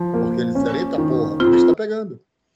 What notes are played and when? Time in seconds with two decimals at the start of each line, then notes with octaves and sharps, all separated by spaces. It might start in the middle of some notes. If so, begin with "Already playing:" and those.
Already playing: F3
0.14 A#3
0.55 C#4
0.98 D#3
1.40 C4 F4